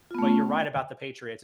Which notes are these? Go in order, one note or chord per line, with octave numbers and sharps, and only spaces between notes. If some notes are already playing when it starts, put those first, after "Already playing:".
A3 B3 C#4 F4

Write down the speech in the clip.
But you're right about the Patriots.